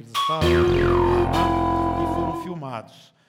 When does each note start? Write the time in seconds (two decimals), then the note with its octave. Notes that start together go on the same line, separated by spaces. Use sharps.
0.15 C#6
0.41 E2 F4
0.68 F1
1.33 E4